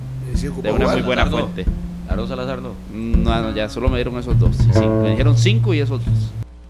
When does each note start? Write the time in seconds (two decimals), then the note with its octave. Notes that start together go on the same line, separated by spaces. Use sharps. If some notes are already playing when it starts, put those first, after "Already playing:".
Already playing: C3
0.34 F3
0.78 F#3
1.22 F3
1.67 F3
2.11 F#3
3.13 F3
3.28 D#3
3.43 C#3
3.87 C#3
4.31 A#2
4.45 C3
4.60 A#2
4.69 F#2
4.75 A2
5.19 A#2
6.07 A2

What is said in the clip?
de una jugar. muy buena Salazar no. fuente. Aaron Salazar no. No, no, ya solo me dieron esos dos, y cinco, me dijeron cinco y esos dos,